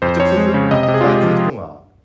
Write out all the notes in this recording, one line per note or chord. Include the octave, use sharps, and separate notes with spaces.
F2 C5
F2 C#5
G#3
C#3
C3 D#5
D#5
C3
G#4
F4
G#3 G4
F3